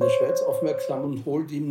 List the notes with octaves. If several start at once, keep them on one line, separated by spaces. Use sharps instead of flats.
C5 C#5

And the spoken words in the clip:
der Schweiz aufmerksam und holt ihn